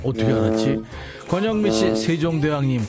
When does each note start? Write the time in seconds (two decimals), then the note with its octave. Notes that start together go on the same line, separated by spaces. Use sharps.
0.15 A2
1.63 A2